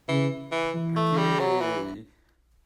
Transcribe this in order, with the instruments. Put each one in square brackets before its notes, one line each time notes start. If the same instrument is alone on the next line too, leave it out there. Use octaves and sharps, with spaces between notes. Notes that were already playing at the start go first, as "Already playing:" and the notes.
[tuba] C#3 [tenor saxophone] E3
[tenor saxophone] E3
[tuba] E3
[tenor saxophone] A3
G3
F#3
E3